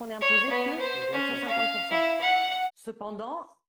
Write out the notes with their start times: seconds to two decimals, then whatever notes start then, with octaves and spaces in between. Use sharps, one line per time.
0.21 C#5
0.50 B3
0.79 C5
1.12 C#4
1.48 F5
1.90 E4
2.21 F#5